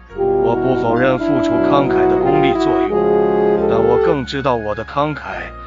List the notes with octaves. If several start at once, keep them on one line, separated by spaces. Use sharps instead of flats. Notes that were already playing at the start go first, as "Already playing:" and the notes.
B2 G3 F4 G4
E4 F#4
D#4 F4
D4 E4
B2 F#3
E4 F#4
F4 G4
E4 F#4
C#3 F3 G#3 F#4 G#4
G4 A4